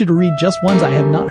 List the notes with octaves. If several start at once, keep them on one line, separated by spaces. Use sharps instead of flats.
E5
G3 A3 A#3 C#4 A#4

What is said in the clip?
you to read just ones I have not